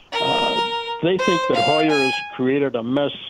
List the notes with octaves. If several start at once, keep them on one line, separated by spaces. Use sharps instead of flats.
A#4
C5
F5
G#5